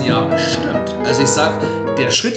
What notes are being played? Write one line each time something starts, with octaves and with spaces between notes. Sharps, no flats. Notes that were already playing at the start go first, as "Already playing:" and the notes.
Already playing: G2 C#3 D#5
E3
A#3 E5
E2
G3 D#5
B3 G#4
A#4
G#2 B4
G#2
E3 A#4
G#3 C#5
B4